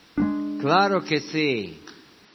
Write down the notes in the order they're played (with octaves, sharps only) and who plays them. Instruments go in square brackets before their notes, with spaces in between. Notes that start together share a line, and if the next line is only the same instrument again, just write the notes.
[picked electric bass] G#3 A#3 D4